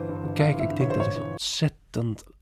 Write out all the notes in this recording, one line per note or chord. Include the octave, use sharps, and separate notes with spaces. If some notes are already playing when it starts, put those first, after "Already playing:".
Already playing: G1 E3 C5
G2
G1
G1 F5
E3
E5
G2
C#5
G1 C5
A#1 C#5
E3